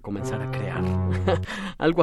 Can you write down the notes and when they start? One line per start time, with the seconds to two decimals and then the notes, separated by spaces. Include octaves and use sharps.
0.19 C3
0.72 F#2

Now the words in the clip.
comenzar a crear. Algo